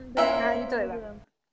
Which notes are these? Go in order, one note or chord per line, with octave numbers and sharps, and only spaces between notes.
A#3 C#4 E4 C5 E5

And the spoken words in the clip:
ah, y otra de danza.